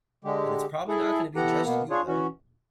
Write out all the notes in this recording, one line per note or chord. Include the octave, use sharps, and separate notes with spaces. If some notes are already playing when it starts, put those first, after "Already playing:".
D3 G#3 G4
E4 G#4 A4
E3 B3 G4 A4 F#5 A#5
B2 A#3 B3
D4 F4 G#4 C#5
E3 C#4 F#4